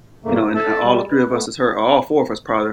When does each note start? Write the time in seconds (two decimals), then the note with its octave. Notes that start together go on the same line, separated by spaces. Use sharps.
0.24 G2 C#3 A3 A#3
0.36 G#2
0.55 A4 E5 A5
0.83 G3 G#3
1.10 B4
1.30 A3 B3